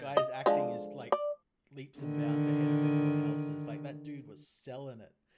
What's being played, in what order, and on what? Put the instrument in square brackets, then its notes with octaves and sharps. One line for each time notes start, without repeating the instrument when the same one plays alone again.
[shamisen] D#5
D3 F3 G#3
D5
[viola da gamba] D3 D#3